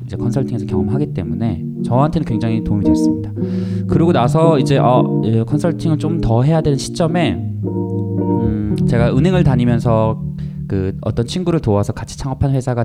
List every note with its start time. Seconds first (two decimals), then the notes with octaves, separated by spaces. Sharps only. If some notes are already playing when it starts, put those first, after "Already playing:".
Already playing: B2
0.15 G#3 D4 F#4
0.42 B2
0.69 G#3 D4 F#4
0.96 D3
1.22 F#3 A#3 F4
1.49 D3
1.76 F#3 A#3 F4
2.03 F3
2.29 A#3 D#4 A#4
2.56 F3
2.83 A#3 D#4 A#4
3.10 G#2
3.36 F#3 B3 F4
3.63 G#2
3.90 F#3 B3 F4
4.17 D3
4.43 G#3 D4 F4 A#4
4.70 D3
4.96 G#3 D4 F4 A#4
5.23 A#2
5.49 G#3 D4 G#4
5.76 A#2
6.04 G#3 D4 G#4
6.30 B2
6.56 A#3 D4 F4
6.84 B2
7.10 A#3 D4 F4
7.37 G#2
7.63 F#3 D4 F4 A#4
7.90 G#2
8.17 F#3 D4 F4 A#4
8.44 D2
8.71 D3 F#3
8.98 D2
9.25 D3 F#3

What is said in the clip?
이제 컨설팅에서 경험하기 때문에 저한테는 굉장히 도움이 됐습니다. 그러고 나서 이제 어, 예, 컨설팅을 좀더 해야 되는 시점에 음, 제가 은행을 다니면서 그 어떤 친구를 도와서 같이 창업한 회사가